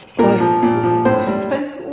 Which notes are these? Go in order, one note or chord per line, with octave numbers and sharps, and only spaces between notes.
A#2 A#4
F3
A#2
F3
A2 C5
G3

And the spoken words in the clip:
Claro e, portanto,